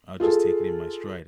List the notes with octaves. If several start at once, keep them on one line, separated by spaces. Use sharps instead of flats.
F4 G#4 A4